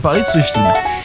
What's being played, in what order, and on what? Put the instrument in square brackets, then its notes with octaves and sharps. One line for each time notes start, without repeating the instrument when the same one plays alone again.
[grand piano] C#5 [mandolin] F#5
[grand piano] E5
[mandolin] F#5
[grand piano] D5
[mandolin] A4 [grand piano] D5
[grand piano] E5
[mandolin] F#4 [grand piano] F#5
[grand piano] G#5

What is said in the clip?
parler de ce film.